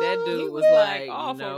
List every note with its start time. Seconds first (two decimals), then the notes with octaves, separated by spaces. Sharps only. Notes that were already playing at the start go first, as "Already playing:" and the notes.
Already playing: A#4
0.61 D#5